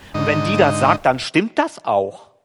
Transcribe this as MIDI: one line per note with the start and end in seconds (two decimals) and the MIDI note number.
0.14 0.96 44
0.14 0.96 50
0.14 0.96 63
0.14 0.96 75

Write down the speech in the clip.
Und wenn die das sagt, dann stimmt das auch.